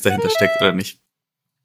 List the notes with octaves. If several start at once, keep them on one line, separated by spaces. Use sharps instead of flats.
F#5
A#4
A4
E5